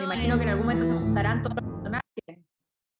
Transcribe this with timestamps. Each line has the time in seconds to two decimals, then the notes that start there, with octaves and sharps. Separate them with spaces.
0.12 D#2 A#3
0.67 E3
0.98 D2 A2
1.60 G#1 F2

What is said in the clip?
Me imagino que en algún momento se juntarán todos los personajes.